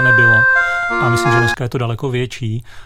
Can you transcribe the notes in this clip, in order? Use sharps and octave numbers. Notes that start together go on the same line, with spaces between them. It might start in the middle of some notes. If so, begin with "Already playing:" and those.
Already playing: C5
F5
A#3 F4
G#5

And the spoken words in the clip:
nebylo. A myslím, že dneska je to daleko větší